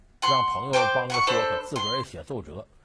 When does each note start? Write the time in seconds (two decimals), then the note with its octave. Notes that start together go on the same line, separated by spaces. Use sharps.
0.22 F#5 C6
0.73 C5 G5 A5 D6
1.10 F#5 B5 C#6
1.27 D4 A4 C5 B5
1.76 C6